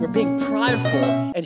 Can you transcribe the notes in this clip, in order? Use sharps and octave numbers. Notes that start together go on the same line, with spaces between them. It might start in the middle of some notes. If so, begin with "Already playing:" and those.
Already playing: B1 A#3
C#4
C#4
B2 B4
D#5
C#4
E5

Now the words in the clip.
we're being prideful. And